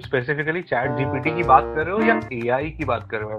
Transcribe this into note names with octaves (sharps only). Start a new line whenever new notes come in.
D3
A#2
A3 D#4 F4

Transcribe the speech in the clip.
स्पेसिफिकली चैट जीपीटी की बात कर रहे हो या एआई की बात कर रहे हो